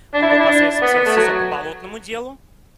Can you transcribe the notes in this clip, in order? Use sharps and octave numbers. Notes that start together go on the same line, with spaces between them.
D4
E4
D4
E4
D4
B3
B3
A3
F#3